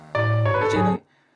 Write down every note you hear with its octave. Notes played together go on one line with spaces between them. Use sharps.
A2 D5
G#2 C#5
B4
A4
F#3 G#4